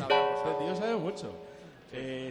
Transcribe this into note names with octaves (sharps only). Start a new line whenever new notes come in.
G#4 C#5 D5 F#5 A5 B5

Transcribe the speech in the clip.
sabe, algo sabe. Este tío sabe mucho. Eh,